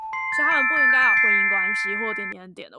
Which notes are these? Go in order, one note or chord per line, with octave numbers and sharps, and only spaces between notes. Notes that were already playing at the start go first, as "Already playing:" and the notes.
Already playing: A5
C6 C7
A6
E6 D7
A6
G6
D7
C7